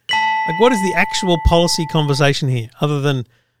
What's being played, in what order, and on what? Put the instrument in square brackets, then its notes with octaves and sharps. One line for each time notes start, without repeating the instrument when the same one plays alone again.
[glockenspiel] A5 B6 F#7